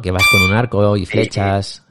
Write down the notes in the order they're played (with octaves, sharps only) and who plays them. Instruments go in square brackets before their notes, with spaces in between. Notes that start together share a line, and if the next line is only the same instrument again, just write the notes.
[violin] D6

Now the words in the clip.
Que vas con un arco y flechas.